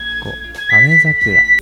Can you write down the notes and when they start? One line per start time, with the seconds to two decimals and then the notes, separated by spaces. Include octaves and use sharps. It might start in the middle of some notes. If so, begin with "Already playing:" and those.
Already playing: G#6
0.58 G#6
0.69 B6
1.18 B6